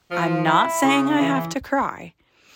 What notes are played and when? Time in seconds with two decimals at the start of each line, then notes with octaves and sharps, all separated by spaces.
0.11 F3
0.46 E4
0.83 C#3
1.20 E3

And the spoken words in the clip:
I'm not saying I have to cry,